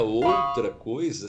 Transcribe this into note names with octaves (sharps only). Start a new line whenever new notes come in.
F5 B5 C#6 D#6